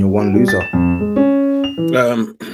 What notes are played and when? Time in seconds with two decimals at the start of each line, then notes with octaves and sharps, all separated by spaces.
0.18 F#4
0.33 G3
0.48 A6
0.61 E7
0.73 F2
0.99 G#3
1.16 C#4
1.64 F7
1.78 E3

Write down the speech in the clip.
your one loser. Um,